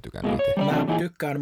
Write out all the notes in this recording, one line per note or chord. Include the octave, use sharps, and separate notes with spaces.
B2 G#3 A#3
C#5
G3 C#5 D5
E2 C3 F#3 A3 D4
A#2 E3 D#4 G#4